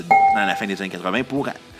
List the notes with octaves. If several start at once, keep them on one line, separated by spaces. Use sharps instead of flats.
G5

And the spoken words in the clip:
dans la fin des années 80 pour